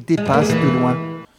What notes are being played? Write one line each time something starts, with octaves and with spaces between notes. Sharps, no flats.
G#3
F#2
A#3
G#3
E3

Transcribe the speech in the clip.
dépasse de loin